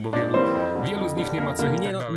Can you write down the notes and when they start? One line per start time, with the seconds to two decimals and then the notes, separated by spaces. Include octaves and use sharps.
0.13 G#2 D4 D5
0.34 E3 G3 A#3 C4 C5
0.55 F2
0.75 D3 G3
0.96 F2
1.17 D3 G3
1.38 F2 A#3 A#4
1.59 D3 G3 A#3 A#4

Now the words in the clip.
bo wielu, wielu z nich nie ma cech i Nie, tak no, dalej.